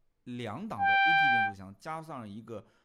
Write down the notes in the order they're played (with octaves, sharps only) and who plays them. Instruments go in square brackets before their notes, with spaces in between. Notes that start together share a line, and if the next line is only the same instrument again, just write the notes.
[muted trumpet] G5